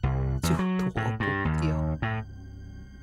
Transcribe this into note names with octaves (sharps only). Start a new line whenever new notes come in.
C2
E2
F#3
A2
G2
D#2
A2